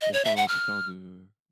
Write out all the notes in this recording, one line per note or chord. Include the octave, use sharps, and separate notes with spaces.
D#5
C#5
E5
F#5
F6